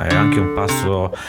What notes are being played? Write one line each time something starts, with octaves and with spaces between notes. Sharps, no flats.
D3
C3